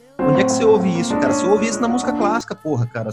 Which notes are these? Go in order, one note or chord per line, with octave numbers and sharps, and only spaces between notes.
F#3 C4
A2
A2
A2
A2
A#3
G#3 D4
C#4
G#3
G#3
G#3
F#4
A#3 D4
F3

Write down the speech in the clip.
Onde é que você ouve isso, cara? Você ouve isso na música clássica, porra, cara.